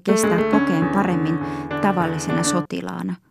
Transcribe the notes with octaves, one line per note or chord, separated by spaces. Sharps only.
A3
D2 G#3
A3
D3 C#4
E2
D3
E2
D3 D4
E2
D3 D4
D4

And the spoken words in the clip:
kestää kokeen paremmin tavallisena sotilaana,